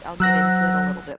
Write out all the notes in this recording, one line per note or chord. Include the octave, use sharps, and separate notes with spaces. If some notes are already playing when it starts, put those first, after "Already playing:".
F#3 C5 F#5 A#5 E6 F#6 A#6